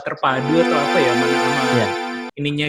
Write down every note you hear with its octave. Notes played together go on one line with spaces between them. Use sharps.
B3 F4 A4 G5 A6 D7